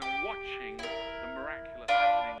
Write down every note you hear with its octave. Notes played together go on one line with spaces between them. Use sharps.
G4
E4 A#4
D4 F4 B5 D6